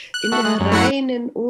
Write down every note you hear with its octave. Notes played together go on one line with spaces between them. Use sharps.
F#6
A3 F#4
G#3
F#2
A3 E4 F#5